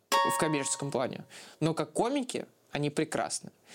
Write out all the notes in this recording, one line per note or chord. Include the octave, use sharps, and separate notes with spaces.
C#5 A#5